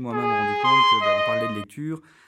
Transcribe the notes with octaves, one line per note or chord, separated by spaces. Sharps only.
G#4
C6
D#5